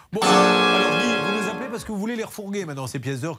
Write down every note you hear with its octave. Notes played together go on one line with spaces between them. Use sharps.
A#1 F#3 C#4 D4 A4 C5 G#5 C#6